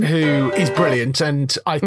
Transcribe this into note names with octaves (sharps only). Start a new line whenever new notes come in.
A#2 G3 G#3 B4
A#3 G4
F3 G3 D#4 D#5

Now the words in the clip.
who is brilliant, and I mm.